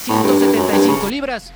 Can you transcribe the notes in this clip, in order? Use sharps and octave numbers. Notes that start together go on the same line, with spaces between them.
A2
G2
G2
F#2
G2
C#3